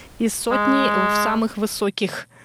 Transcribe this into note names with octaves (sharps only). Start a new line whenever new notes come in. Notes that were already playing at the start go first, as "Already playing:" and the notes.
G#3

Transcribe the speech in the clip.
и сотни самых высоких